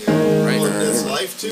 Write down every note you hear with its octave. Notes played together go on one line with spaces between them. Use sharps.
D#3 G#3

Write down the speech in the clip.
Yeah. Right. Well, that's life too.